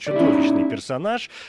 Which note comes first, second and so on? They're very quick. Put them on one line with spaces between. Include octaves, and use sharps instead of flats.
D5 G4 E4 C#4 D#4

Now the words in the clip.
чудовищный персонаж,